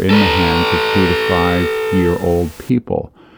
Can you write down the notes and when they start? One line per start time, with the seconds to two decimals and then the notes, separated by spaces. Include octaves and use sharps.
0.10 A4 B4